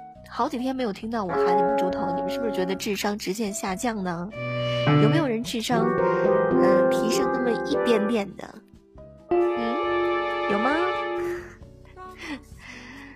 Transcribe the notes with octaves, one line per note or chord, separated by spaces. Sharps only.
C#3 C#4 F#4 E5
B2 D5
D3
E3 F#3 F#4 G4
F3 A#4 C5
G#3 G4 A#4 B4 D#5
F3 C4 F4 G4
G4 G#4
G4 A4 B4 D5
F4 G#4 A4 D5